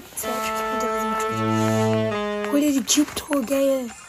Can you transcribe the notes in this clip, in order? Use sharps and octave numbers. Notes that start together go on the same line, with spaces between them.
A3 A4
A2
G#3